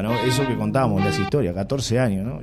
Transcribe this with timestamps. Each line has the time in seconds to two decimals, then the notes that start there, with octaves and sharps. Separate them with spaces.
0.08 D#4
0.23 C3
0.53 D#3
0.83 D#3
0.99 G4
1.14 G3